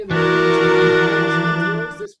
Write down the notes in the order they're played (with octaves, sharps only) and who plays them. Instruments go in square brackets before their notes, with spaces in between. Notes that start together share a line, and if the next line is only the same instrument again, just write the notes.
[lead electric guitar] E3 [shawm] D4 [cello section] F#4 A#4